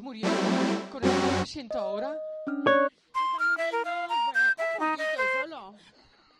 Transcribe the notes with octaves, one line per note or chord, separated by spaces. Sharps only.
F#3 G3 A3 C4 E4
F#2 F#3 G3 C4 C#4 F#4
D#5
C#4 D4 F6
C#5 D5 F#6
C6
F6
E5
A#4
F5
A#5
G6
E5
D#4
D#5
C5